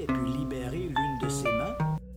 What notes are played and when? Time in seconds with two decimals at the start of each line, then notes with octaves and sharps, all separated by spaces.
0.09 C3
0.96 A5
1.23 C#3
1.45 D5
1.80 D#3